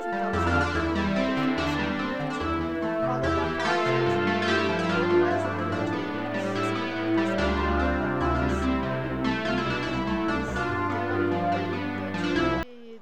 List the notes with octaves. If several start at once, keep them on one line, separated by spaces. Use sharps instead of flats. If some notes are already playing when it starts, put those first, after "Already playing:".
Already playing: F4 A4
G3
F2 E4 G4
D4 F4
D3
D4
E2 E4
G3
C4
D3
E2 D4
G3
C4
D3
D4
E2 E4
E3
A3
C3
E2 E4 G4
E3
G4
A3 F4 A4
C3
G2
A3
F4
G2 E4 G4
F3
E4
G2 D4 F4
A3
G2 E4
D4
F3
E4
A2 D4
B3
A2
G3
A2 E4
B3
A2
G3
D2 D4 F4
G3
C4
C3
D2 E4
D4 F4
G3
E4
C4 E4
C3
C2
A3
C2 F4
E4
B2 D4
C2 E4
A3
C2 D4
B2
D4 F4
G2
B3
G2
F3
G2 D4
B3
G2
F3
D4
C2 E4